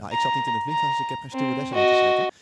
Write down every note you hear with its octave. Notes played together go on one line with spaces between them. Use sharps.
A#5
A#5
C4
F#4 D#5